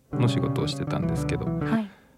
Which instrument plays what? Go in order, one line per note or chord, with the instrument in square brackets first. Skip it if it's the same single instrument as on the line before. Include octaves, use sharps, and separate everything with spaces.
[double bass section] B2 G3 C#4 [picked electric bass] D3
[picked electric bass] C#3
C#3
D3
C#3
D3
[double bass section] C#2 B2 F#3 B3 [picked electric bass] E3
[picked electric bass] D3
E3
D3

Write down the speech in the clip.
の仕事をしてたんですけど、はい、